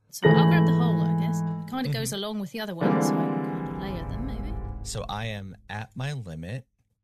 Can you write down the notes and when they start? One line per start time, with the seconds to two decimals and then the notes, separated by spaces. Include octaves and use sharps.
0.23 G#2 E3 A3 A#6 F#7
2.81 D3 E3 G3 G#3 A#3 C4